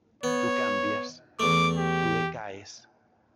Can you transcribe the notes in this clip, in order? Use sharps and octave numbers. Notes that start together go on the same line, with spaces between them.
B3 C#5
E2 A3 D6
G4